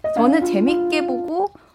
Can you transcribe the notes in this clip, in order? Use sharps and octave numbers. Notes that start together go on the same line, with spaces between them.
D#5
D4 F5
F4
F4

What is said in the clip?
저는 재밌게 보고